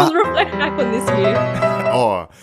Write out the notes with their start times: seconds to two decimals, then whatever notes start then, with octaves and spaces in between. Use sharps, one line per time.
0.24 E2 C5
0.52 G3
0.79 G3
1.07 B2 C#5
1.24 E5
1.35 B2 D#5
1.62 G3 E5
1.86 E5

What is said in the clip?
uh, reflect back on this year. oh,